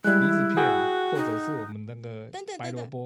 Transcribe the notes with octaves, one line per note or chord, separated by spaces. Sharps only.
G3 G#3 E4 F#6
F#4 G#4 G5
D#4